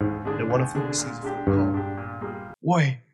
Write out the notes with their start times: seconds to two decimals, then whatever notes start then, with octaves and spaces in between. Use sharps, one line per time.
0.01 D#2 G#2
0.25 D3 G#3 D4 G#4
0.50 D#2
0.75 D3 G#3 D4 G#4
0.98 A#2
1.23 G#3 D4 G4
1.47 G2 A#2
1.72 G#3 D4 G4
1.97 A#2
2.21 G3 A#3 F4 G#4